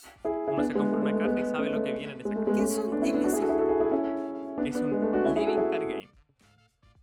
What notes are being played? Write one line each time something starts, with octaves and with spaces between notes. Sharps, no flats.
E4 G#4
E4 G#4
B3 D4
G#3 B3
A3
G#3
A3
G#3 B3
A3 C#4
A3
G#3
A3
G#3 B3
A3 C#4
B3 D4
C#4 E4
B3 D4
D4 F#4
E4 G#4
F#4 A4
E4 G#4
F#4 A4
E4 G#4
E4 G#4
C#4 E4
B3 D4
B3 D4
G#3
A3
D4 F#4
C#4 E4
E4 G#4
F#4 A4
E4 G#4